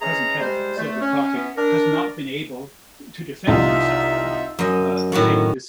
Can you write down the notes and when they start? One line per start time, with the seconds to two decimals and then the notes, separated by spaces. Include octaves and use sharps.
0.01 E3 G#3 C#4 G#4 A#5
0.39 G3 G#3 C5
0.77 E2 A3
1.01 C#4
1.34 E3 B3 C#4
1.57 D4 A#4
3.47 C2 C3 D#4 F4 E5
4.59 F#2 D#5
5.12 A2 D#3 F#4 F#5